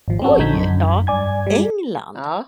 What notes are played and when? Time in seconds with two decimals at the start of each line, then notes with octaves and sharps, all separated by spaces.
0.08 G#1 F3
0.22 C4 C#4 F#4 A4
0.38 A#1 D3 D#4 G6 G#6 B6
0.54 F#2
1.07 G2 D5 G#5 G#6
1.47 G3 G#3